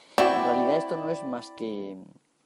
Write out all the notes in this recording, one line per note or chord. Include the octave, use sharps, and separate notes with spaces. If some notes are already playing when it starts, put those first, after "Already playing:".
C4 E4 F#4 D5 G5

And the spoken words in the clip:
en realidad esto no es más que